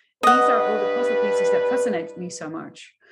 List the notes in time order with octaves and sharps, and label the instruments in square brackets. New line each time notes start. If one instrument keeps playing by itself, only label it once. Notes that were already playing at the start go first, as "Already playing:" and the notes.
[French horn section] G2 B4 [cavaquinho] D#5 F#5